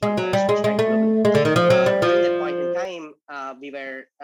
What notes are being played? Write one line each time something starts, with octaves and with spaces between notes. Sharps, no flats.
G#3
F#3
G3
G#3
G#3
A3
G#3
D3
D#3
F3
F#3
G3
F3